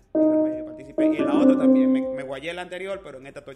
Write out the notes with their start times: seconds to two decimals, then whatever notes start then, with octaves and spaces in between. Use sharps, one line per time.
0.15 D#4
0.98 D#4
1.19 D4
1.34 D4
1.39 C4
1.60 C4